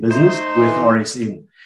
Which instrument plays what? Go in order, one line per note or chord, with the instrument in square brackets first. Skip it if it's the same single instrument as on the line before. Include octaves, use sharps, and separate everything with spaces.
[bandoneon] A3 [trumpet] D#4 [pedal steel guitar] C5 [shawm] C6
[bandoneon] E3